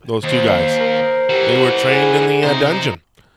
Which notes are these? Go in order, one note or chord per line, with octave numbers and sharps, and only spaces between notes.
D#2 C5
A#4
E3 F#4 G4
G#4 F#5 G#5
C3 C4 D#4 C5